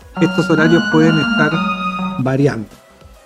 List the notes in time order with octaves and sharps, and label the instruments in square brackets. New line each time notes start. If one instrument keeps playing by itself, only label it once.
[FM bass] F#3 [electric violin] F6
[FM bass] G#3
[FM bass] A#3 [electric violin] F#6
[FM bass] G#3
A#3
[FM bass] G#3 [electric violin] F6
[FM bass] A#3
G#3
[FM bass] F#3 [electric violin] D#6
[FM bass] F#3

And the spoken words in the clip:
estos horarios pueden estar variando.